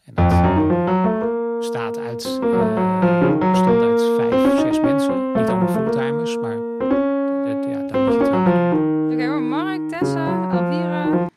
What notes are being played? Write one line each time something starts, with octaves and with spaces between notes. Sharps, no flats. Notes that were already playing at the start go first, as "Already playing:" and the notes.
F2
F2
F#2
D#3
F3
F#3
A3
A#3
C4
A#3
F#3
A3
F#3
F3
C#3
D#3
F#3
F#3
A#3
C4
C#4
D#4
D#4
C#4
C4
A3
F#3
F3
A3
A#3
C4
C#4
C4
A#3
C#4
F#3
F3
D#3
C#3
F#3
F3
D#3
F3